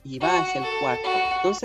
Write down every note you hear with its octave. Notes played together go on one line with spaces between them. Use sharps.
F#4
A4
F#4